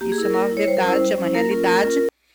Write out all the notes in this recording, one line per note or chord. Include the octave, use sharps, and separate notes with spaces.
A#3 G4
G#4
E4 A#4
A#3 A#4
E4
C#5
G3 C5
A#4
C#4 E4 C5
G3
C#4 E4
A#3 A#4
C#4 F4 A#4
A#3 A#4
C#4 F4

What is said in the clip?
Isso é uma verdade, é uma realidade.